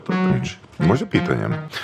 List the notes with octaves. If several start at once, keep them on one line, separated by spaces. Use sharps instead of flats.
F#3
F3
F3
D#3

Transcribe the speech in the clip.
toj priči. Može pitanje.